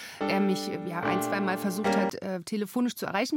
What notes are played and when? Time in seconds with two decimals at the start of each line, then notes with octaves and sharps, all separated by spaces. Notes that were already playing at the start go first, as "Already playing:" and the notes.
0.21 G3 D4 A4
1.02 A#2 A3 D4 G4
1.84 G3 A#3 C#4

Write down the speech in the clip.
er mich ja ein, zwei Mal versucht hat, äh, telefonisch zu erreichen.